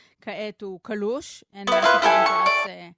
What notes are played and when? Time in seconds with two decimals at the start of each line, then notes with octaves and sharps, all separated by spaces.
1.67 B3 E4
1.82 E4 F4 B4
2.02 E4 G4 A4 G#5
2.26 C#6
2.46 D5